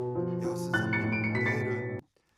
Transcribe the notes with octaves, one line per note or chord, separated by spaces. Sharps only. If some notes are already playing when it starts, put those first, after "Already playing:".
Already playing: B2
F3
F3
A2 F#6 A6
A6 C#7
A2
D7
C#7
B2 B6
A6 C#7
B2